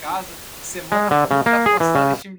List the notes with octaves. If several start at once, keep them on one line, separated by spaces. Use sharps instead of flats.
G#3
D3
C#3
A#3
G#4
E3
C#3